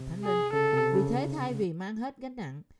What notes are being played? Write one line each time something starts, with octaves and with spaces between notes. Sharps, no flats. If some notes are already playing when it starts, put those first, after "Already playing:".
Already playing: C3
G#4
C#3 A4
C3
C#3